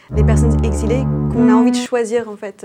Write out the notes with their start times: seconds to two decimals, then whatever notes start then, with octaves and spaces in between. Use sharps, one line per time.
0.12 D2
1.36 B3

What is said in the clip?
les personnes exilées qu'on a envie de choisir en fait.